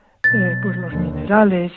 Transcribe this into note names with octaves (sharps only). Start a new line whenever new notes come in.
B2 F#3 A6
D#2 D3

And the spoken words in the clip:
eh, pues los minerales